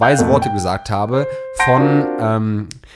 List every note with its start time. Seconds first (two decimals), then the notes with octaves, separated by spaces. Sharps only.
0.02 F5 G5 F#6 G6
0.19 F2 A#2 A3
0.42 G5
1.13 C5
1.59 F#5 A5 C6 G6 A#6 D7
1.77 C4 D4 F4 F#4 A#4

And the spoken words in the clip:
weise Worte gesagt habe, von, ähm,